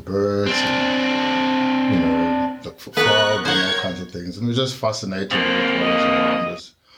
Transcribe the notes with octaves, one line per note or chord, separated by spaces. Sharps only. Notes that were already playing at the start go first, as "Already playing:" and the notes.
C4 D4
B3 A#4 B4 C#6 F#6
A#4 C5 C#5 F#5 G#6
F2 A#3 C5
D#5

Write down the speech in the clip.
birds and, you know, look for frogs and all kinds of things. And we were just fascinated with what was around us.